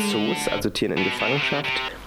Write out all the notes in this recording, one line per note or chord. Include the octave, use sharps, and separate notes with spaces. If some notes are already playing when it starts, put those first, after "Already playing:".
Already playing: D3
B2
B2
D3
C3
C3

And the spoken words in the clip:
Zoos, also Tieren in Gefangenschaft,